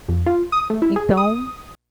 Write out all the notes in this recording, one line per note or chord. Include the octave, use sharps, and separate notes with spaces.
F2
F4
D#6
A3
E4
G#4
D#6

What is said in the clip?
Então,